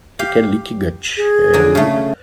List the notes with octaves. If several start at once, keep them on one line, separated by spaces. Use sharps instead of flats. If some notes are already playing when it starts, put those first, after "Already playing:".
G4 F5
G#4
D3 F#3
C#3 A3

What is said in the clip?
O que é leak gut? É o